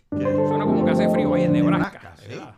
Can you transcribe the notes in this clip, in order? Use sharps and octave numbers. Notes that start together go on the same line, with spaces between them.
G2 D3 G3 D4
C5
A4
A4
G2 F3 A3 C4 G4 A#4
C5
D#5
F2 D3 G3 C5
C5
D4
F3